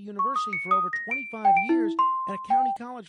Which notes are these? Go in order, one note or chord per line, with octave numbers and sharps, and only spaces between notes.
C#6
D#6
C#7
D#6
A#6
D7
G5
D7
E4
C6
G5